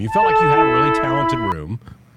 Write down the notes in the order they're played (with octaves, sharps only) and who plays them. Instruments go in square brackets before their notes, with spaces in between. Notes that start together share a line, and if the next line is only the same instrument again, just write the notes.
[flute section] A5
[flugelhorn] A4
[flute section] E4
B5